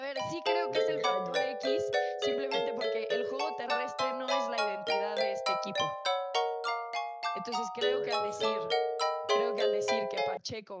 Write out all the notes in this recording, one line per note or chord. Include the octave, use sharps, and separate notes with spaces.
D#5 G5 B5
G#4 C5 F5 A5
A4 C5 D#5
C#5 F#5 B5 D6
B4 D5 G5
G#4 C5 E5
B4 D5 F#5
G#4 C#5 E5
A#4 C#5 F5 A5
A4 C#5 E5
G#4 B4 D5
F#5 A5 C#6
D5 F#5 A5 D6 F#6
C5 E5 G#5 C6 E6
C#5 E5 G#5 B5 D6
D#5 G#5 C#6 F6
A#4 D#5 G5 A#5
C5 E5 G5
D#5 G5 B5 E6
D5 G5 C6
C#5 F#5 B5 E6 G6
A#4 D#5 F#5 A#5 C#6
F5 A#5 D6 F6
F5 G#5 C#6
F5 A5 D6 G6
F#5 A#5 D#6
G#4 B4 D5
D#5 G#5 C#6 E6
A4 C#5 E5 A5 D6
A#4 D#5 F#5
D#5 G5 B5 E6
G#4 C#5 E5 G5 C6
G#4 C5 D#5
C5 E5 G5 B5
A4 C#5 F5 G#5